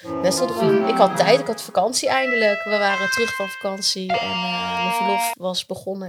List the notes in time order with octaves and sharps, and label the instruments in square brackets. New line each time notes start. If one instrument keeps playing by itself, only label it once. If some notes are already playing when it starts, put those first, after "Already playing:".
[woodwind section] F#2 A2 E3 F3
F4
A3 A#3 E4 G4
F#3 C4
C#3 E3 G#4
[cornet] E5
C5
[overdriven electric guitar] F5 A#5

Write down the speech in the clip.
Nesteldrang. Ik had tijd, ik had vakantie eindelijk. We waren terug van vakantie en eh, mijn verlof was begonnen.